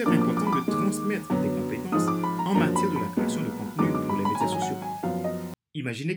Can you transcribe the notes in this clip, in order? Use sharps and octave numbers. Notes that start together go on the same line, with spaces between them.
B1 A#2 F3 A#3 D4 D6
D6
D6
B5
D6
D#2 D#3 G#3
F#2 D3 F#3 B3
G#2 F3 G#3 D#6
D6
B5
A#5
F#2 F3 A#3 D4 A#5
B5
B5
B1 A#2 G#3 B3
F#2 D3 G#3 B3 D#4 D6
D6
B5
B5
G#5
G#2 D#3 F#3 A#5
G#5
F#5
G#5
F#2 F3 B3 F5
D#5